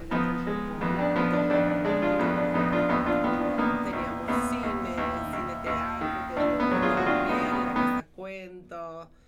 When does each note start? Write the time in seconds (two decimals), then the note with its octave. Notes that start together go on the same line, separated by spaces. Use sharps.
0.11 F3 B3 D#4
0.47 G#3
0.81 F2 B3
0.99 D4
1.16 F3 B3
1.33 D4
1.50 F2 D4
1.67 D4
1.85 G#3 D4
2.02 D4 F4
2.19 F2 B3
2.37 D4
2.54 F2 B3 D#4
2.72 D4 F4
2.89 D#2 B3 D#4
3.06 D4 F4
3.24 D#3 B3
3.41 D4
3.58 A#3 B3 D#4
3.93 D#2
4.28 D#2 B3
4.63 D#2
4.98 D#2
5.33 D#2
5.66 D#2
6.01 D#3
6.37 D#2 D4
6.60 B3
6.72 F#3
6.82 F4 G#4
6.97 F#4
7.06 D#3 D4 F4
7.29 B3 D#4
7.41 D#3
7.52 B3
7.75 D#3 B3